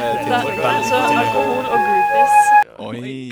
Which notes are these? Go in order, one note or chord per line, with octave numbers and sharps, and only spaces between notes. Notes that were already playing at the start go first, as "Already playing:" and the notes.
Already playing: G#5
D4 A5
G#4 C#5
D4
G#4 C#5
F#4 G#5
C#5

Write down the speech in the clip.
er veldig Så alkohol og groupies. Oi,